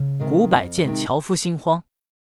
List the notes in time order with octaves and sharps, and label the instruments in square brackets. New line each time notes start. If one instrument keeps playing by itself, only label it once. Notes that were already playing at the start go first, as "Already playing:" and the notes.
Already playing: [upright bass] C#3
[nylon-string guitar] C3 D#3 G#3
F2
C3 D#3 G#3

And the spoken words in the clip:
古柏见樵夫心慌。